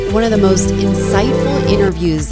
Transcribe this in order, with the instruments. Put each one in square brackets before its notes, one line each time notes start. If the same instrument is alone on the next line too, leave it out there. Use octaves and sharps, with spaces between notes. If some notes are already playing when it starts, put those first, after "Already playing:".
Already playing: [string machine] G4 B4
G2 E3 G3
A4 C5